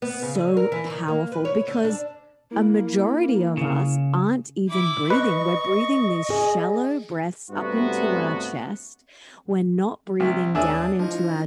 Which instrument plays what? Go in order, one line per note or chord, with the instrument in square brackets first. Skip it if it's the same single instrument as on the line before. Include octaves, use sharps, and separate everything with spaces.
[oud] B3
C#3
D3
A#4
E3
D#3
A#3
B4
C#5
D3
D4
[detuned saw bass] A#3 [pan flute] E4
[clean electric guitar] C#3
[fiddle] E4 D6
[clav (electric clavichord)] B4 [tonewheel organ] D#5 [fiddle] C#6
[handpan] G#4
[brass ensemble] G2 C3 A3 B3 F#4
[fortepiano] C2
[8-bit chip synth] D#2 C#5 [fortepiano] D4 G#4 E5
[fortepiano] F3 [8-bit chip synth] D4 E4 D#5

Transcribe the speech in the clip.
so powerful because a majority of us aren't even breathing. We're breathing these shallow breaths up into our chest. We're not breathing down into our